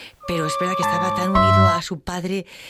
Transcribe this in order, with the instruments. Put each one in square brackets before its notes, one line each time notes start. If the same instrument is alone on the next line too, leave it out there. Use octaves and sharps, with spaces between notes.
[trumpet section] C#5 D6
[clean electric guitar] G#2 A5
[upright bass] G2 [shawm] E5 [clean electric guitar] C6